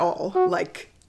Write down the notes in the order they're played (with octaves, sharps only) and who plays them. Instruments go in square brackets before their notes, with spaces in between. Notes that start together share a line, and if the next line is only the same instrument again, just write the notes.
[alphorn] F#4